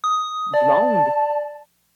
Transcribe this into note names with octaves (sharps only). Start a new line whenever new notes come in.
D#6
D5 A5